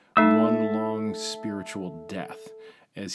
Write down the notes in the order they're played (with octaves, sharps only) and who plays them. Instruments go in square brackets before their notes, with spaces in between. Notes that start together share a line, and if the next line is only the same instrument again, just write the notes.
[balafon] A3 D#4 [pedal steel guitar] A4 E5 E6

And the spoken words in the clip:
one long spiritual death as